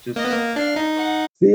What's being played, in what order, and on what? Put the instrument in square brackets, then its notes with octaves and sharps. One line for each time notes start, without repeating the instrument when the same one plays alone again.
[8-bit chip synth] A#3 [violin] D#5
[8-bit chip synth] B3
A#3
[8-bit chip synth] D4 [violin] F5
[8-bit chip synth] D#4
[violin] F#5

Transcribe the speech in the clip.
just See,